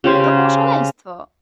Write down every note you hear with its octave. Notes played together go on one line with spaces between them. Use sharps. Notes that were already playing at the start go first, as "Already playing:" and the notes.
C#3 G4 C5 G#5